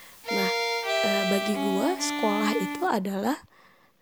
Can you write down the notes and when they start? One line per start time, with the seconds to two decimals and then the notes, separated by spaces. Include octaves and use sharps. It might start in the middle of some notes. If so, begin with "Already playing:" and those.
0.24 A#4 F5
0.85 G4 E5
1.56 C#4
1.99 D4